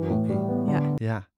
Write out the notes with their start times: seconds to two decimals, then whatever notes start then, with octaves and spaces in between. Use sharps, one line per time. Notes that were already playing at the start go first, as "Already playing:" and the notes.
Already playing: E3
0.10 A2
0.30 G3
0.49 B3
0.68 D3